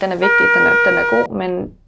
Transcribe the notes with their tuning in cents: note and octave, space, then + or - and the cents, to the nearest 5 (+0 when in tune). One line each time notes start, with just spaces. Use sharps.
A#4 +35